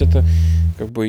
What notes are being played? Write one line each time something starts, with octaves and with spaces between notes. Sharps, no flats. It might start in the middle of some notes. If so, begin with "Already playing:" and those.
E2